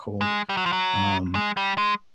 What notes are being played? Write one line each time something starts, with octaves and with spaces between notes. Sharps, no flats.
G#3
G3
F#3
F3
F#3
G#3
G3
G#3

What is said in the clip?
hold um,